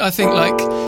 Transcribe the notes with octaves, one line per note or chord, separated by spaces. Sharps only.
A#2 G4 A4 B4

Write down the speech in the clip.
I think like